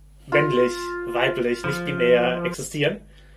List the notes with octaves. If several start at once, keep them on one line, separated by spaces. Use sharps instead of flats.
F4
F3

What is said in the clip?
männlich, weiblich, nicht binär existieren